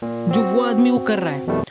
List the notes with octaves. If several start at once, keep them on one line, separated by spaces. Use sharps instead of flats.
A#2
C4 F#4
F2 B2 D#3 G3 A3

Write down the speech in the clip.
जो वो आदमी वो कर रहा है,